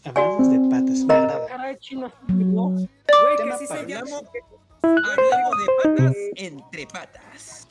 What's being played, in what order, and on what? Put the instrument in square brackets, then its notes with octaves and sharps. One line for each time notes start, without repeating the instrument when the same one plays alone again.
[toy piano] F#4 D5 G#5
[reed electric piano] C4
[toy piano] A#4 D#5 A#5
[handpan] F#3
[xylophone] D5 D6
[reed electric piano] E4
F#6
C5
F#5
D#6
C5
D#4
C3